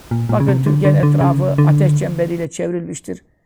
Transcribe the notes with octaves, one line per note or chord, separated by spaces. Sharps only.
A#2
A#2
C#3
C3
D3
D3
D3
C#3
D3